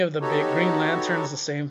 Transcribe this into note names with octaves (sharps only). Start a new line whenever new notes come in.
B3 D#4 F#4 G4 A4 C#5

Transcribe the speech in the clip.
of the big Green Lanterns, the same